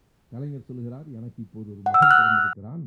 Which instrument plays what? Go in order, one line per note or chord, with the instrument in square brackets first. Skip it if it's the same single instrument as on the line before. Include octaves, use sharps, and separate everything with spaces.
[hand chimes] F#5
E6
F6
F#6